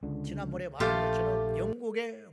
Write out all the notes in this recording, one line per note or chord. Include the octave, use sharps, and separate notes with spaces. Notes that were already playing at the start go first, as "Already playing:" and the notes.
C#2 D3
A#1 A3 F4 G4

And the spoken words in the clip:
지난번에 말한 것처럼 영국의